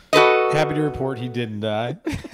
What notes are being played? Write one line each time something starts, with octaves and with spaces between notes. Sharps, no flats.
F#4 A4 B4 D#5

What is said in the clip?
happy to report he didn't die.